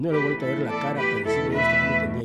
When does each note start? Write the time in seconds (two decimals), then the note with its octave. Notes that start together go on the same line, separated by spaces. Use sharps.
0.11 A2 E3 B3 G4 B4
0.40 E4 A4
0.68 A4 D5
0.96 G4 B4
1.25 E2 B2 A3 E4 A4
1.53 B4 E5